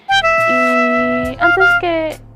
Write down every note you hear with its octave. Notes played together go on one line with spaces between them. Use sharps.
G5
E5
F5
F5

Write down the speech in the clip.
Y antes que